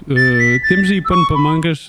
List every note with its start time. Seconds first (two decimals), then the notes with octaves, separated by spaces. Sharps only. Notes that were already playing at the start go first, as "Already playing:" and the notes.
0.16 A6
0.40 B6
0.63 A6
1.05 E6
1.11 C#6
1.35 B5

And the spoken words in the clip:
Uh, temos aí pano para mangas.